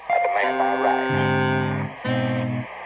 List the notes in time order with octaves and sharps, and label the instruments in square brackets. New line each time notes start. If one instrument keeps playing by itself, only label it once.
[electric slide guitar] F5
[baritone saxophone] C3
[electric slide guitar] G#2 D3
[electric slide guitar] G#2 B2 D#4 [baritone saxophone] C4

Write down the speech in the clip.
I demand my rights.